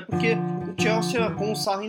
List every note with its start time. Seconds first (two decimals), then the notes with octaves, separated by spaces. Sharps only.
0.11 D3 F3
0.61 F3
0.78 D3 F3
1.18 F3
1.27 E3
1.36 D3 F3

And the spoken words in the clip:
porque o Chelsea com o Sarri